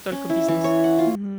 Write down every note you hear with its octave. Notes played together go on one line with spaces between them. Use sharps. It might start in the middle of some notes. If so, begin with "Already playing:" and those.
C#4
E4
E3
C#5
F#5
F4